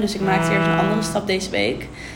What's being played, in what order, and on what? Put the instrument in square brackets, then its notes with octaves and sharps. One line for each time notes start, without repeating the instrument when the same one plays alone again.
[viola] E3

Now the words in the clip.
Dus ik maakte eerst een andere stap deze week.